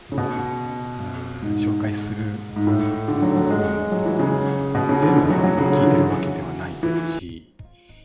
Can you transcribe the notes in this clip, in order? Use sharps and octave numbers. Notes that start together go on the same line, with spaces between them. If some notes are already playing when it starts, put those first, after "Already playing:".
C#3
B2
G#2
G#2
A2
D3
F#3
F#3
G#3
F#3
E3
C#3
B2
C#3
D3
E3
F#3
F#3
C#3
D3
E3
E3